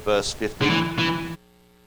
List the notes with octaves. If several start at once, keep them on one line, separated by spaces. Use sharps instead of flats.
D3
E3
E3